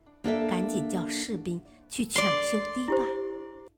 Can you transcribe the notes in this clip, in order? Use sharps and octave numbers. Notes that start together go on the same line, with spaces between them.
A#3 D4 A4 E5
D5 C6
E4 G4 C5